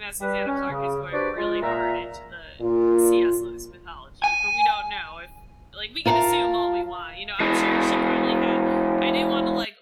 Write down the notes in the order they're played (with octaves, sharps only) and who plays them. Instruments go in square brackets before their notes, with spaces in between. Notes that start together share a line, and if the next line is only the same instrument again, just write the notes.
[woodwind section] G3 B4
C#4
C#3
D4 F#4 G4 B4 C5 D5
G#3 F4
A#2 E5 A#5
[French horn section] A#2 [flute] F4
[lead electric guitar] G#5
[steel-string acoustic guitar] F4 A#4 F5 F#5 A5
[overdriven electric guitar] E3 G#3